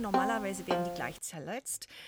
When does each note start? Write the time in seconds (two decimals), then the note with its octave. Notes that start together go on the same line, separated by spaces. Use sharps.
0.14 C4
0.71 F3